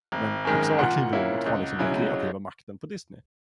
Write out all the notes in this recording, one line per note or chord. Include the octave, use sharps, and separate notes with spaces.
G#1
F#2 D#3 G#3
A#2 F#5
A#3 C#4 E4
C#2
C#3 F#3 C#4 E4